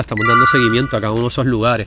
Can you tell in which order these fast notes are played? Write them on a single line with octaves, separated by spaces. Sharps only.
B6 F6 D6 F#6